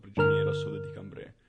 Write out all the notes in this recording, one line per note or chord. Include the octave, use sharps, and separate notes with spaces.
G2 D3 A#4 F6